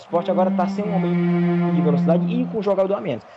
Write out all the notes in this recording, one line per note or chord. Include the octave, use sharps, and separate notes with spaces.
G3
F3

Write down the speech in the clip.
O esporte agora tá sem um homem de velocidade e com um jogador a menos.